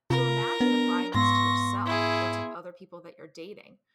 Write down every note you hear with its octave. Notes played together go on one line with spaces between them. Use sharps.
C3 F4 A#4
B3 D4
G#2 B3 C6 C#6 A#6
E4 G#4